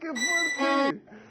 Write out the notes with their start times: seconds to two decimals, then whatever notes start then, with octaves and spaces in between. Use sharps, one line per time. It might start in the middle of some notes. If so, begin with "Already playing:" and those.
0.16 B6
0.57 C#4